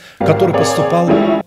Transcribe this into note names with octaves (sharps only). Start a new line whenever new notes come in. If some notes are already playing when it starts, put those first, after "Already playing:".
G#1 G3 A#3 F5
A#3 C4 G#4 A#4 C#5 D5
E3 F3 G3 G#3 C#4 E4